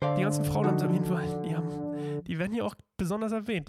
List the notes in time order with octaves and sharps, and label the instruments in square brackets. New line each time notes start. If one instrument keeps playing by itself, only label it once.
[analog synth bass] D3 [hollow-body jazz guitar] C5 D5 F5
[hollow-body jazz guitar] F3 D#4 F#4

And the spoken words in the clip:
die ganzen Frauen haben es auf jeden Fall, die haben, die werden hier auch besonders erwähnt.